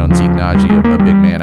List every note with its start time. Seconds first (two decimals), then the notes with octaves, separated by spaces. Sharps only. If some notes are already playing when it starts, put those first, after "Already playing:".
Already playing: D#2 C#3
0.10 F3
0.55 G3
0.69 G#3
0.84 A#3
0.99 G3